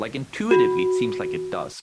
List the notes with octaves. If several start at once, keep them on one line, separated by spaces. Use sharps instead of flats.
F#4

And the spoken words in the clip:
Like intuitively, it seems like it does.